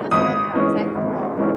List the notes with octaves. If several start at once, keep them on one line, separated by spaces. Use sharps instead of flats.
G#1 D#6
G#2 E3 G#3 C#4
G#1
E3 G#3 C#4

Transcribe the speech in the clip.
va a ser otra. O sea, es como.